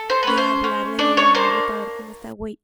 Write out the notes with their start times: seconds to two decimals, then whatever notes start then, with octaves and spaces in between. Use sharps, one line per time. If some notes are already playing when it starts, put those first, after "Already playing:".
Already playing: A4
0.10 C5
0.23 C#4 B4
0.38 C5
0.64 C#4
0.99 D4 D5
1.17 C#5
1.35 A#3 C5